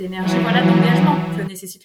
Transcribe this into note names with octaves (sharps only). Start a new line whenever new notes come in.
E3 F#3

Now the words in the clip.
énergie, voilà, d'engagement que nécessite